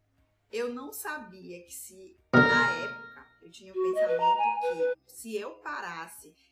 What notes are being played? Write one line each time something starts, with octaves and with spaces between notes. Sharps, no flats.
B2 D3 A#4
F#4
D#5
B4
A#5
G#5
B4
B4